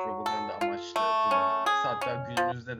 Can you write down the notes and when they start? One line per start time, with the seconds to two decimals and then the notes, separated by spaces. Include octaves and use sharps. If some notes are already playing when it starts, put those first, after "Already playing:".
Already playing: F#3
0.26 A4
0.61 F4
0.96 A3
1.31 C#4
1.66 G#4
2.01 C#4
2.37 F3